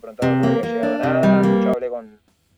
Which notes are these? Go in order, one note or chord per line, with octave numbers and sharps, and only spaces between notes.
C3
A#3
A#3
D4
C3
G3
A#3